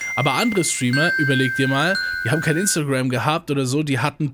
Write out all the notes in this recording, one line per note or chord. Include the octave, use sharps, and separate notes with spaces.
C7
G6
F#6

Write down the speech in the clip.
Aber andere Streamer, überleg dir mal, die haben kein Instagram gehabt oder so, die hatten